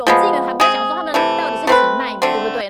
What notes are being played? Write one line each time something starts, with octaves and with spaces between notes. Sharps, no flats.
F3 G#3 B3
G#3 C4 G#4
C3 E3 A3
A3 C4 E4 B4
D3 A3 C4